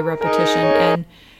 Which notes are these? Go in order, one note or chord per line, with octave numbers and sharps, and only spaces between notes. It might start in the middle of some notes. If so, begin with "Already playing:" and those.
Already playing: A#4
D#4 G#4 A#4
C#5
A#4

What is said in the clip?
repetition, and